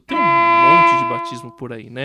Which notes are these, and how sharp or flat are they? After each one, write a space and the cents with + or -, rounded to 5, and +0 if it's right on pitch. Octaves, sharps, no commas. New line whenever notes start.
E4 +45